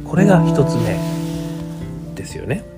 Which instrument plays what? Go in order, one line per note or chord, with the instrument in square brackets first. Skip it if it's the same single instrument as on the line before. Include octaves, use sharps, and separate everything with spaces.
[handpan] E3 D4 E4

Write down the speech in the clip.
これが一つ目ですよね。